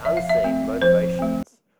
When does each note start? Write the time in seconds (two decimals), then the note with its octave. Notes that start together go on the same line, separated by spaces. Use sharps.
0.05 F3 E5
0.17 F5
0.29 E5
0.44 A3 C4
0.82 F3 C5
1.19 A3 C4